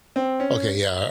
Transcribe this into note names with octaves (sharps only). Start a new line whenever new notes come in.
C4
C#4